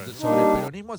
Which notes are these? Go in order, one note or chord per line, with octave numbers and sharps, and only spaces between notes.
G3 A#3 D4 D#4